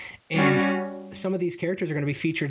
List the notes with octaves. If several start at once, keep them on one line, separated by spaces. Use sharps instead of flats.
G3 C#4 F#4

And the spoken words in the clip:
and some of these characters are going to be featured.